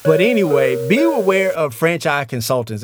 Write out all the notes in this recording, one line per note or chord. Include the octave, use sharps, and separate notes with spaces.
C#5
A#4
C#5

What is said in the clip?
But anyway, be aware of franchise consultants.